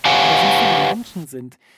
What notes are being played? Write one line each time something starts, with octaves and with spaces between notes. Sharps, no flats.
G4 B4 C#5 F5 F#5 G#5